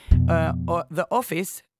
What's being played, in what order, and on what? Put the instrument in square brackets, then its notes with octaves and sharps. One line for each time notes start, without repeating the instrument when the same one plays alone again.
[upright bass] F2 B2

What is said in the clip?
Eh, och The Office,